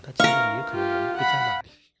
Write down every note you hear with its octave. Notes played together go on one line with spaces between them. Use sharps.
A#4 F5 C#6
F4 G4
F#5 B5